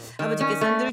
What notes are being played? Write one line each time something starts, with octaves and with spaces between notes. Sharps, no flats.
D#3
C#4
A3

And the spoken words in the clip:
아버지께서는 늘